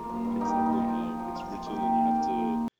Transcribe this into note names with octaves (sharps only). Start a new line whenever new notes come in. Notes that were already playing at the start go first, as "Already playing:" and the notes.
Already playing: A#3 F4
F3
G2
A#3 D#4 G4
G2
D#4
F3 F4
F3
F3
F3
F3 F4
C3
A#3 D#4 G4
C3
F3
A#3
F3